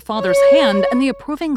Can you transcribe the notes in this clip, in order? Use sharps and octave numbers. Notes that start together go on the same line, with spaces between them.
C#5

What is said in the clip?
father's hand and the approving